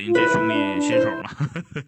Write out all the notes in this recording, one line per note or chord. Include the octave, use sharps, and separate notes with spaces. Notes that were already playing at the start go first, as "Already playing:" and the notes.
F4
E4 B4
E4
D4
D4
E4 C5